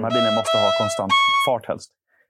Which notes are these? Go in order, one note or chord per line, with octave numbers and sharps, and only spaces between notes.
E5
E5
C#6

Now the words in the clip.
De här mm. bilarna måste ha konstant fart helst.